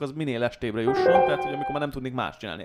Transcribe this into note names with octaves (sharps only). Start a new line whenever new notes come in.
G4
F#4
C5
G5